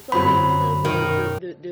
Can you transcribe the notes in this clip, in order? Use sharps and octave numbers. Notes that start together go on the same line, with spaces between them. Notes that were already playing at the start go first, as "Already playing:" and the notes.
F#2 D3 F#3 C4 C5 B5
F#2 B2 D#3